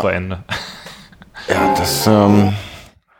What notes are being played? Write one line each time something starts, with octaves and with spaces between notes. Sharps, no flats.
G3 C#4 D4 C5 F5
D2 C#3 G5
A4 F5 A#5
D#3 G3 B3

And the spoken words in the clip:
vor Ende. ja, das, ähm,